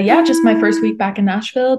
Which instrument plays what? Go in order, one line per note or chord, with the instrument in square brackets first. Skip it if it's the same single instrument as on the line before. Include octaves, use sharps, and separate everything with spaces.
[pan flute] E4